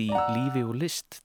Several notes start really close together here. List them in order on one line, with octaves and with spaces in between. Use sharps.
D5 A#5 F#5 E6